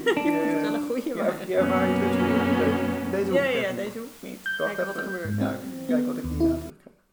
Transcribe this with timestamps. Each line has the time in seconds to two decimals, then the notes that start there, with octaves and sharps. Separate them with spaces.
0.17 D4
1.56 F#2 B2 F#3 A#3 B3 C#4
4.46 G6
5.25 G#2
5.41 C4
5.89 B3
6.24 D#2
6.40 E4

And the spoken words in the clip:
je, Je wel een goeie, je, je ervaring terugsturen naar de keuken. Deze hoef Ja, ik ja, niet. deze hoef ik niet. Kijken wat er gebeurt. Ja, kijk wat ik hierna terugkrijg.